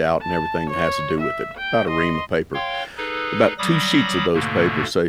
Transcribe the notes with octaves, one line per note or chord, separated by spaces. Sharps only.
A5
C#5
E5
G5
D#5 C6
C#5 F5 G5 C6
D#4 G#4 A4 B4
F#3 G3 B5 D6 D#6 A#6
G#2 B2 D3 A3 A#3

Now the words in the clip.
out and everything that has to do with it, about a ream of paper. About two sheets of those papers say